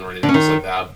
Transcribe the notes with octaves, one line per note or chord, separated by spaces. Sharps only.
D3
C#4
D#3